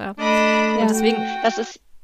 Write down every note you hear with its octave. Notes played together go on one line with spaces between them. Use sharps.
A3 D4 D#5 B5
F#4 G5